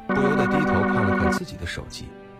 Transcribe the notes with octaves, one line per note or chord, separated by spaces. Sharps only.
G3 B3 F#4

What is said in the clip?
不由得低头看了看自己的手机，